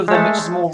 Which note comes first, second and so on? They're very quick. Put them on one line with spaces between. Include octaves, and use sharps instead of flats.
G#3 A3 A4